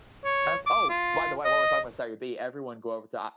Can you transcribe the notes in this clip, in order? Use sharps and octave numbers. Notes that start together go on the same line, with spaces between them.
C#5
D6
F4
D#5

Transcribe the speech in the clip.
F- oh, by the way, while we're talking about Serie B, everyone go over to